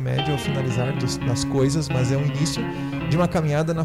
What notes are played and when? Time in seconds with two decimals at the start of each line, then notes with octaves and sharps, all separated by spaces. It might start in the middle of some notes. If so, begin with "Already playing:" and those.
0.19 E4 G4
0.37 A#3
0.44 F3 G#3
0.70 E3 G3
0.85 E3
0.96 C#3 F3
1.21 C#3
1.90 E3
1.98 C#3
2.18 C3
2.29 C3
2.37 C#3
2.56 C#3 F3
2.75 C#3
2.93 C#3
3.01 C3 E3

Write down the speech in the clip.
médio é o finalizar dos, das coisas, mas é o início de uma caminhada na